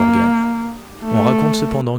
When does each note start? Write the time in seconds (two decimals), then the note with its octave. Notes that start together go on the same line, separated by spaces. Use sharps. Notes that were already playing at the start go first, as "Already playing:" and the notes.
Already playing: A#3
1.04 A3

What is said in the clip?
organes. On raconte cependant